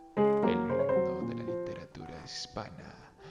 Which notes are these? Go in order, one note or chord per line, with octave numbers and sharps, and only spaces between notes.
C#3 G#3 G#4
F#3 A#3 A#4
C#3 C5
C#5
C4 C5
F#3
A#2
F3